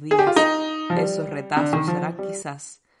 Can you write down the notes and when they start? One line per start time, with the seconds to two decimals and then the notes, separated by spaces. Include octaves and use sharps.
0.11 G#4
0.19 G4
0.27 F4
0.36 D#4
0.90 F3
0.97 G3
1.57 D3
1.73 D#3
1.88 F3
2.19 G3